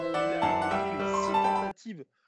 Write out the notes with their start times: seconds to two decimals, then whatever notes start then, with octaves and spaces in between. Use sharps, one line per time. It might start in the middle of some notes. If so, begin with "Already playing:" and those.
Already playing: E3 C5 E5
0.14 E3 D5 F#5
0.42 F#2 F#5 A5
0.62 F#5
0.71 G3 E5 G5
0.99 G3
1.14 C6
1.24 G3 B5
1.34 A5
1.44 G5 B5
1.55 G5 B5